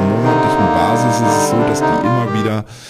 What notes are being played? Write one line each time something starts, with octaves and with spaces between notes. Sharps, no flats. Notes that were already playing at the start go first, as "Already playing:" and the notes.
Already playing: C3 D#3
D3 D#4
A#3
G3
D3
C4
C3 D4
D#4
G3
F4
D#3 G4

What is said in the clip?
monatlichen Basis ist es so, dass die immer wieder